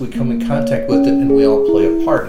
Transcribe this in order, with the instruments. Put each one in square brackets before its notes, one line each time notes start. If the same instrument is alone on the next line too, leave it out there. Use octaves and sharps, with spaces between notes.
[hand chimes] A#3
C#5
C#4
G#4
E4